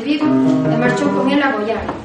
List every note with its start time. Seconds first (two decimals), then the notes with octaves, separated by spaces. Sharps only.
0.24 C3
0.45 D#3
0.65 D#3
0.85 G3
1.05 G3